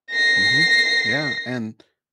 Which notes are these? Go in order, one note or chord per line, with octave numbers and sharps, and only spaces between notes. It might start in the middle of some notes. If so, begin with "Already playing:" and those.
A#6 C7